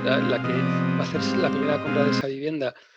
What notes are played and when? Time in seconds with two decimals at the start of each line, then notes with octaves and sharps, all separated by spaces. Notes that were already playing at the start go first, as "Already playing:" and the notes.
Already playing: B2 G#3 C4
0.20 F5
0.44 C3 F3 B3 D#5
0.55 D5
0.66 D#5
1.14 G#2 G3 C4 F5
1.39 F5
1.62 D#5
1.86 B2 G#3 C4 F5